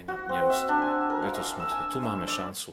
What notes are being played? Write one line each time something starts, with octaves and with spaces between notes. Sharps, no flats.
F#4
C4
E5
D4
G#5
A#4
F5
E5
E6
G#5
E5
D5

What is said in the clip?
na, neustále. Je to smutné. Tu máme šancu,